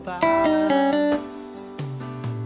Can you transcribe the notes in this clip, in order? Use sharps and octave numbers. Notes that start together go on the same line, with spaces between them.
E4
D#4
C#4
D4